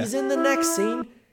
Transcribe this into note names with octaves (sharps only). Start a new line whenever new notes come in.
G4
E4
E4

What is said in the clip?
He's in the next scene